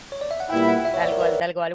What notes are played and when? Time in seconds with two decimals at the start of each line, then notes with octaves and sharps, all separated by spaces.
0.12 C#5
0.21 D5
0.31 E5
0.40 F#5
0.49 A#2 G3 B3 E4 G5
0.68 F#5
0.85 E5
0.94 C#5
1.02 D5
1.12 A#4
1.21 B4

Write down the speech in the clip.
Tal cual, tal cual.